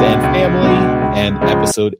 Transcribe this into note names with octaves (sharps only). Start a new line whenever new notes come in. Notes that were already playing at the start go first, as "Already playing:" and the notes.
Already playing: C#2 B2 G#3 D4 F#4
C#2
B2 G#3 D4 F#4
C#2
C#3 F3 G#3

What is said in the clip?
and family, and episode